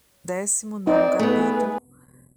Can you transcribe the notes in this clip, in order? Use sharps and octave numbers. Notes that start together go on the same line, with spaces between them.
C4 D#4 D5
A3 B3 G#4 B4